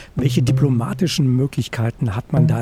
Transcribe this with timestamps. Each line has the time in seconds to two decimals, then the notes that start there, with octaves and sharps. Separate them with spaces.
0.19 B2
0.48 C3
2.37 D#3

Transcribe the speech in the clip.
Welche diplomatischen Möglichkeiten hat man da?